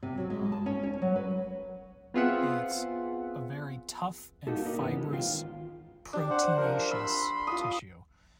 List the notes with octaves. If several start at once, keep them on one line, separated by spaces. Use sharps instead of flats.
C3
F#3
G#3
A5
C#4
C#5
F#3
B4
B3 C4 F4 G#4 E5 F#5
A#3 D#4 F#4 G4 A4
D#4 G4 A#4 D5 D#5
G#2 E3 B3 C#4
G#3
D#3 F4 F5 G5
D4 G4
C5 F#5
F3 A#4
B5 C6 E6
F4 F#5 D#6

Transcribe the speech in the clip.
Um, it's a very tough and fibrous proteinaceous tissue.